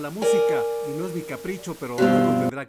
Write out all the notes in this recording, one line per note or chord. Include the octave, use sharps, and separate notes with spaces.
A#4 D5 G#5
G2 B2 F3 C4 F#4